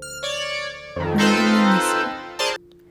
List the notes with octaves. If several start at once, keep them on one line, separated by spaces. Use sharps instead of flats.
F6
C#5 D5
F2 D#3
C4 D#4 F4 A4 B4 C5
G#4 A#4 C5 D5 A5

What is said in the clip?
何でもいいんですよ。